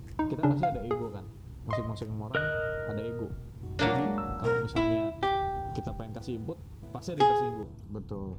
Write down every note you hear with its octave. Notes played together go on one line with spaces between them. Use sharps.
D#4
C#3 C#4 D4
F5
G#4
D#5 C6
A#4 D#5 F#6
F#3 A#3 D4
G#3
E6
B2 A#4
E4
G4
G#4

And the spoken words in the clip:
kita pasti ada ego kan. Masing-masing orang ada ego jadi kalau misalnya kita pengen kasih input pasti ada yang tersinggung Betul.